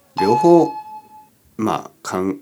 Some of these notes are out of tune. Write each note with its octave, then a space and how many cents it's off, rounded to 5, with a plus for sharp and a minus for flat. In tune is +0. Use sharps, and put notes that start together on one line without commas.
A5 -45